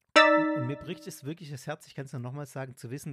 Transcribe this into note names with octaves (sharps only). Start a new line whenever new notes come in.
D#4 D5 A#5 E6 A6 B6